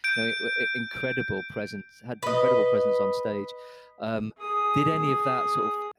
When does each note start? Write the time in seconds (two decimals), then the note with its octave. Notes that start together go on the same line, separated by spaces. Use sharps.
0.04 G6 D7
2.23 B4 D#5
4.40 G#4 D#6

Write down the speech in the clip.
you know incredible presence had incredible presence on stage um, did any of that sort of